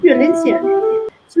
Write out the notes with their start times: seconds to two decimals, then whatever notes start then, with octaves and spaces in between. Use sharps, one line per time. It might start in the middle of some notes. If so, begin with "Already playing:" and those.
0.05 E4
0.62 G4
0.81 A4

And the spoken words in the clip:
violencia. Eso